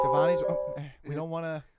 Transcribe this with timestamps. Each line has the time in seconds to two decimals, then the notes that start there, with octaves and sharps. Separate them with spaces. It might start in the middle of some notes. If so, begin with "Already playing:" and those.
Already playing: G4 C5 G#5 B5
0.17 C5
0.45 D5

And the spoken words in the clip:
Davanni's. Oh, eh, we don't want to